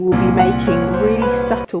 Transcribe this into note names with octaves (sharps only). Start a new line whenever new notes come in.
C2 A#2
F#5
C#5
C5
B4